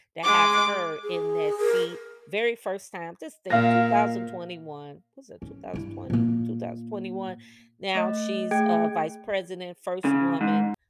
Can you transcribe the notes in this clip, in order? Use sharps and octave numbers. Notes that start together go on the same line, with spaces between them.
G#3 D6
G#4
A#4
A#2 F5 A#6
C#4
G2 E4
A#2 A#3
A3 D#5
A3 G#4 G5 G#6 D7
C#3
G#2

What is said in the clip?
to have her in that seat. Very first time. Just think, 2021. Was it 2020? 2021. Now she's uh, vice president, first woman